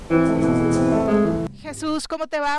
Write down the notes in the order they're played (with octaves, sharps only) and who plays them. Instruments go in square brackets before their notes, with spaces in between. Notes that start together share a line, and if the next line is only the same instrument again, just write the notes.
[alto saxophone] E3 [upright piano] C4
[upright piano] A3
[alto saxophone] E3
[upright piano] B2
G#4
C4
A3
[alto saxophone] G#3 [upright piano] A3
[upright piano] E3